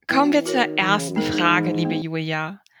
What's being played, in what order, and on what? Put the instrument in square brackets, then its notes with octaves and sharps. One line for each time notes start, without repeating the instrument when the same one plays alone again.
[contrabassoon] E3 [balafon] B3
[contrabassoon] F#3
E3
[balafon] F#4 A#4 C#5
[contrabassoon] D#3
[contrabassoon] D#3 [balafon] E3
[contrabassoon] C#3
F#2
[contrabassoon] G#2 [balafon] B3 D#4 A#4
[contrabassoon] G#2
[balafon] E3
B3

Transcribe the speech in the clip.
Kommen wir zur ersten Frage, liebe Julia.